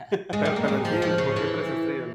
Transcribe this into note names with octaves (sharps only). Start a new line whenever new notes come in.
G#3
G3
A#3
G#3
F3
F3
C#3
E3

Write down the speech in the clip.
Pero, pero enséñales, ¿por qué tres estrellas?